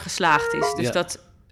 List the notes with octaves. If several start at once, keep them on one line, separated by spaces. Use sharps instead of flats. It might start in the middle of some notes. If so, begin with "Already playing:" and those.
A#4
G#4 F5 B5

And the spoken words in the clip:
geslaagd is. Dus dat